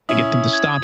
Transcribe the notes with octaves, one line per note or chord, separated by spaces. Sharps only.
C#4 E4 D#6
D#6
G#6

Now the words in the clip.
to get them to stop